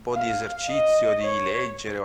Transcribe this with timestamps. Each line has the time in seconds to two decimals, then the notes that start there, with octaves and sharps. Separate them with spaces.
0.13 F5
0.68 D#5
1.20 C#5